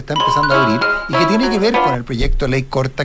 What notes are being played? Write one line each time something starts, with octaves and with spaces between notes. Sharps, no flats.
B5
G#3 C6
F#6
C#4 E4 F6
G#3 F6
C#4 E4
F#3
B3 D4 F4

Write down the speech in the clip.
está empezando a abrir y que tiene que ver con el proyecto de ley corta